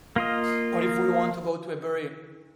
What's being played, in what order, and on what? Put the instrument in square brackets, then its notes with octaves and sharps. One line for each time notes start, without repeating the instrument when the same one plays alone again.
[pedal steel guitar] A#3 F4 D#5